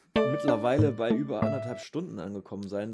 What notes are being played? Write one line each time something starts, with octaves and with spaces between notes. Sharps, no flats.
A3 D5
D4
A2
A3
A2 E5